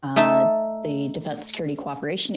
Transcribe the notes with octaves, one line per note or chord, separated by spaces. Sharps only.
A3 D#4 E5 A5